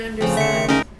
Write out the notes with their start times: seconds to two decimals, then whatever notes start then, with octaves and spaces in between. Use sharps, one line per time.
0.21 C#3 F3 A3 C4
0.37 D3 E5 C#7
0.53 D#3
0.69 C#3 C#4 D#4 A#4 E5